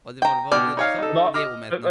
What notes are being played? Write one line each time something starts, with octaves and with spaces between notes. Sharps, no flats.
G5 A#5
B2 D5 G5 F6
D#4 C#5 F5
D#4 A4
D#5 D6 F6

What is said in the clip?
Og Devolver Digital, da- de er òg med neste år.